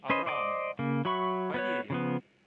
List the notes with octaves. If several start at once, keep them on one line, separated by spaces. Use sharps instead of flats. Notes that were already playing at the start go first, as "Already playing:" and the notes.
C#4 B4 C5 D#5
C5 D5 D#5 G#5 D6
C#3 A#3
F#3 F#4 E5 B5 C#6
B3 B4 C#5
C#3 F3 B3